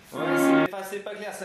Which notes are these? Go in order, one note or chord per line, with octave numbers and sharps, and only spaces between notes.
D#3 A#3 C#4 F4